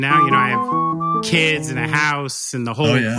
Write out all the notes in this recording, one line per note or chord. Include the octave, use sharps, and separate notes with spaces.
E3 D6
G#3 C#6
B3 C6
C6
E3 C#6
E3
D6
A3
C#4
D#3
D#3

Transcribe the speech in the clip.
now. You know, I have kids and a house and the whole Oh, yeah.